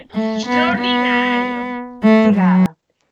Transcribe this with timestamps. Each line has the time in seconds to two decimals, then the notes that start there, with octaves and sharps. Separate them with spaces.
0.14 A3
0.46 B3
0.78 B3
2.03 A3
2.34 F#3